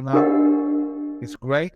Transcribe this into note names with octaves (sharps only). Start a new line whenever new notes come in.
D4 G4 A#4 D#5 F#5